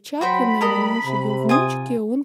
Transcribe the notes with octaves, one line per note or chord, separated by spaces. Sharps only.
F#3 F#4 C5 G5 B5
G3 A#3 A4 A#4 D#5
C3
F4 G#5 D#6